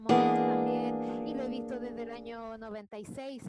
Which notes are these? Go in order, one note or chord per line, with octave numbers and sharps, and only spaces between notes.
E3 G#3 A#3 B3 D4 G#4